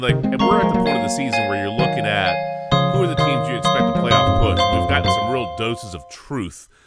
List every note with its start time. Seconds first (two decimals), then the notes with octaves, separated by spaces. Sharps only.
0.09 C3 D#3
0.23 G#3 C4
0.39 G#3 C4 A#4 F5 A#5 C#6
0.51 F#3 A#3
0.63 F3 G#3
0.74 F#3 A#3
0.86 C#5 F5 G#5
1.33 C#5 F5 G#5
1.79 D#3 F#3 C#5 F5 G#5
2.25 C#5 F5 G#5
2.71 C#3 F3 C#5 F5 C6 D#6
2.94 C3 D#3
3.17 C3 D#3 C#5 F5 C6 D#6
3.64 D#3 F#3 C#5 F5 C6 D#6
3.80 F#3 A#3
3.95 F3 G#3
4.10 G#2 C3 C#5 F5 C6 D#6
4.26 F2 G#2
4.42 F2 G#2
4.57 C5 F5 C6
4.73 F2
4.89 F2
5.04 F#2 C5 F5 C6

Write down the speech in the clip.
Like, we're at the point of the season where you're looking at who are the teams you expect to playoff push. And we've gotten some real doses of truth,